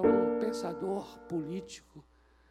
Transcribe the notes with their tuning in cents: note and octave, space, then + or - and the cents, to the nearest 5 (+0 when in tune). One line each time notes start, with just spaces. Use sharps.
A#3 +25 D4 +0 A4 +40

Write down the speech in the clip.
um pensador político,